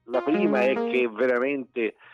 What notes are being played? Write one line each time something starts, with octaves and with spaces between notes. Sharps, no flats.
F4
G#3
G#4
A#3